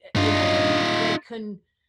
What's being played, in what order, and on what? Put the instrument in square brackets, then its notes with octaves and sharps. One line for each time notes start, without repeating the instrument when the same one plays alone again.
[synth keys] G2 D4 [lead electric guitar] D#4 F4 [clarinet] D#5